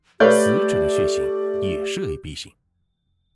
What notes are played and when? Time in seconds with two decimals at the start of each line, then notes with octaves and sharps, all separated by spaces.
0.20 A3 G4 B4 C#5 D5 F5 G6